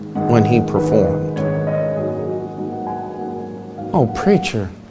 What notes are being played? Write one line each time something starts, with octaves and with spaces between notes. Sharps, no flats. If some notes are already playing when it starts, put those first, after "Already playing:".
Already playing: G#2 D#3 G#3
G#2 D#3 G#3 F#5
G#2 D#3 G#3 B4
G#2 D#3 G#3 C#5
D#5
G#2 F#3 A#3 G#4
F#4
G#2 F#3 A#3
F#5
G#5
F#5
G#2 F#3 A#3
G#2 F#3 A#3 F5
F#5